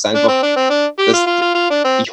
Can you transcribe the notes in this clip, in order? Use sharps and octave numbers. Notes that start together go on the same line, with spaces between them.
D4
C4
D4
C4
D4
G4
F4
F4
F4
F4
D4
C4